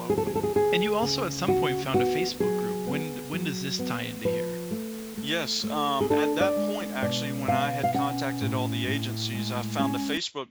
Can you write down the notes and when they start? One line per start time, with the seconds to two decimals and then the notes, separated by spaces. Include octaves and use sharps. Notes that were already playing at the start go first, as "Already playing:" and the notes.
Already playing: F3
0.09 D2 G#4
0.18 A4
0.27 G#4
0.35 A4
0.43 G#4
0.55 D2 G#4
1.02 C#3
1.48 D2 F#4
1.94 B3 F#4
2.40 F#3 G#4
2.87 B3
3.33 F#3
3.79 B3
4.25 F3 B4
4.71 A3
5.17 A3
5.64 A3
6.01 G#4
6.10 D4 A4
6.41 D5
6.56 G#3
7.03 B2 D5
7.48 B2 F5
7.83 F5
7.94 C#4 F#5
8.41 A2
8.87 A2
9.33 G#3
9.79 C#4 G#5